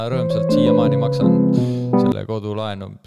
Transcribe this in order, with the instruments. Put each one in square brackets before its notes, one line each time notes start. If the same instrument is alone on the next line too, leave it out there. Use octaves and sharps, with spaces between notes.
[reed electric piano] E3 C5
C#5
A3 D4 C5
B4
C#3
F3 G#3 C4
B2
G3 B3